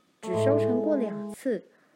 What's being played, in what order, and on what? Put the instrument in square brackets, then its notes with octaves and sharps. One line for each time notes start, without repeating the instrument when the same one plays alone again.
[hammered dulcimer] A3
[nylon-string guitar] A2 [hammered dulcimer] G#3
[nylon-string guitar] A3